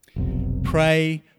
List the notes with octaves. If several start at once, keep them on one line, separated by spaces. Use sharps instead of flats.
F1 B1 C3